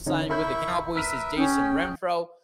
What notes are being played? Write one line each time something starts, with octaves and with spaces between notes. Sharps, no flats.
D3 C#4 D#4
E4 A#4 E5 B5 C#6 G6
A#4 B4 E5 E6 B6 D#7
C#4 G#4 G5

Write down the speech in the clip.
sign with the Cowboys, says Jason Renfro.